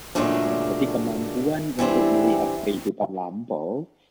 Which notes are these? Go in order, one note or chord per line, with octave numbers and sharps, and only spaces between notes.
A#2 C#3 F#3 G#3 A3 D4
E3 G3 C4 D4